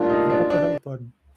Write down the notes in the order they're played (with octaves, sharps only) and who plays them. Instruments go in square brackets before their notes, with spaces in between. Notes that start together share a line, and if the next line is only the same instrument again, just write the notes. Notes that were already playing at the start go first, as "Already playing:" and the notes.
Already playing: [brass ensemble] A2 G3 A#3 F4 A4 [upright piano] D4
[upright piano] D#4
D4
D4